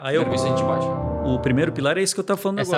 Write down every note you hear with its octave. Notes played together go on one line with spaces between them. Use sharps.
G2 C3 E3 C4
D#2 A#2 D4